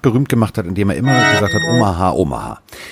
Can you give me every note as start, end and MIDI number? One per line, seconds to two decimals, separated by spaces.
1.06 1.38 49
1.06 1.38 63
1.06 1.38 76
1.06 1.38 78
1.06 1.38 94
1.45 1.80 52
1.45 1.80 94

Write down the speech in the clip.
berühmt gemacht hat, indem er immer gesagt hat, Omaha, Omaha.